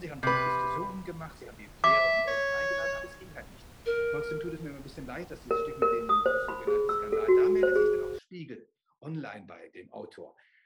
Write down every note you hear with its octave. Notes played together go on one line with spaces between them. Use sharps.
C3 B4
E5 D6
C#5
A#4
A#4
A#4
D#6
C5
B5
G#4
E6
A4
F#4
C5
G#4